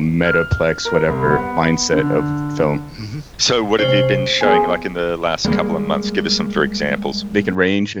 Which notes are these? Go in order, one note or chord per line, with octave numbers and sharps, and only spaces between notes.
F6
A#4
C2
B3
D3
C3 A3 C#4 C5
F3 A3 B3 F4 G#4 G#5
G3 G#3 A#3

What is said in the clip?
metaplex, whatever mindset of film. Mm-hmm. So, what have you been showing like in the last couple of months? Give us some for examples. They can range.